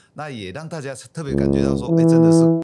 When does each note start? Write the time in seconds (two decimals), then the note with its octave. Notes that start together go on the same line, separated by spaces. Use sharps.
1.30 C#2
1.89 E3